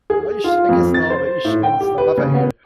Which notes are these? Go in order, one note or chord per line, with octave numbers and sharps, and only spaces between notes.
G#4
F4
F2
A6
C5
A2
G5
G4
B4
C#3
B3